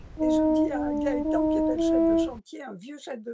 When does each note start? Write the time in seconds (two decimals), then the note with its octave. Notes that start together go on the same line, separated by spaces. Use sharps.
0.19 D#4
0.73 D4
1.25 D#4
1.77 E4